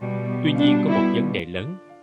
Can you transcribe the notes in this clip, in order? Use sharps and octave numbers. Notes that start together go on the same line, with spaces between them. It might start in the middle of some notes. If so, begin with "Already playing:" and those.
Already playing: B2 G3 B3
D4
E4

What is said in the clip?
Tuy nhiên có một vấn đề lớn.